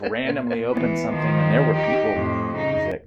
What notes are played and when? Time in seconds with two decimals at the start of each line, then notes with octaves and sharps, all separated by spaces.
0.24 A#2
0.72 E3 B3
1.10 D#3 F3
1.75 D#4 G4
2.11 F2 A2
2.54 C#3 D#4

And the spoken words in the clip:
randomly opened something, and there were people that